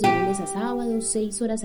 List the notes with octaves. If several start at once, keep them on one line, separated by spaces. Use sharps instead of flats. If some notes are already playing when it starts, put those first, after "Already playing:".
G4